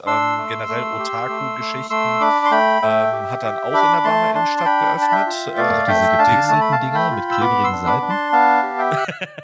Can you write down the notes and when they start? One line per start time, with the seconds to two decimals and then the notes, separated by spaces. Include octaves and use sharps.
0.06 D4 C6 E6
0.38 A3
0.68 A3
0.99 G4
1.29 A3
1.60 A3
1.90 A3 C6 E6
2.20 D4 B5 D6
2.45 C6
2.51 A3 G5 B5
2.82 A3 E5 G5
3.13 G4
3.44 G4
3.74 D4 B5 D6
3.97 D6
4.04 A3 A5 C6
4.34 D4 A5 C6
4.58 C6
4.65 D4 G5 B5
4.96 D4
5.02 A5
5.12 E5 G5
5.26 F4
5.57 A3 D5 F5
5.88 A3 E5 G5
6.18 D4 F5 A5
6.49 A3 A5
6.61 B5
6.72 F5 A5
6.79 A3
6.95 G5 B5
7.10 F4
7.31 E6
7.41 B3 B5 D6
7.64 C6 E6
7.72 D4
7.87 B5 D6
8.02 D4
8.09 A5 C6
8.32 B3 F5 A5
8.63 G4
8.78 E5 G5